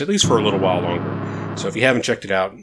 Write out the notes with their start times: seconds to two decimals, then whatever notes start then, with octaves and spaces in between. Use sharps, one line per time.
0.23 G#2 C#3 E3 F3